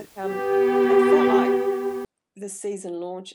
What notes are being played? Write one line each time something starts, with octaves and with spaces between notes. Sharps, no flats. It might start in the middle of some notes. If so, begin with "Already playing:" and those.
B3 G4